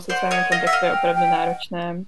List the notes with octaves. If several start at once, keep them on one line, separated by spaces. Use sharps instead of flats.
C5 D5 F#5
C#5 D#5
D#5 F5
E5
D#5 F5
G5
G5
F#5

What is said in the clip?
sociálního kontaktu je opravdu náročné